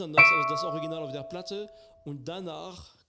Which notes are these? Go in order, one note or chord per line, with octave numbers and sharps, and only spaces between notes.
E5 C#6 D7